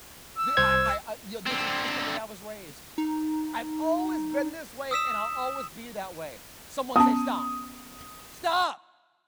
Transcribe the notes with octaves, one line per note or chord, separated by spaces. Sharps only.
E6
C2 C5 G#6
D3 C4
D#4
D#6 E6 B6 E7
B3 C#4 A5 D#6